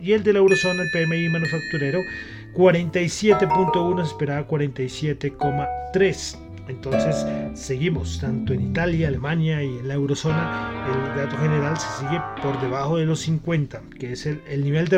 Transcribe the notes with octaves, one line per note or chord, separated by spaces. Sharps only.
A6 D#7
A#6
F4 D5 D#5 F#5 G#5 E6
G4 A#5 B5
A4
B4 F#5
D2 C#5 D5 E5
E2 C4
A3 B3 C4
F#2 C3 G3
F#1
D1 D#2
G#2 A#3 C#4 D4 A#4 F#5
G3 D#4
D3 F3 A3
A2 A3 G4 F#5
C3 D#3 A3 C#4 F#5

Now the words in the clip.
Y el de la eurozona, el PMI manufacturero, 47.1 esperaba 47,3. Entonces seguimos tanto en Italia, Alemania y en la eurozona. El dato general se sigue por debajo de los 50, que es el nivel de